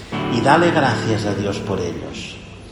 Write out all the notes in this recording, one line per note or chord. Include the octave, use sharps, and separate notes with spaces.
A2 D3 F#3 E4 F#4 G4